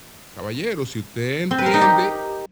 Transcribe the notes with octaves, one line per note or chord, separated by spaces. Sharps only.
C4
B4
A#4
D#4
G4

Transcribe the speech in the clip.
caballero, si usted entiende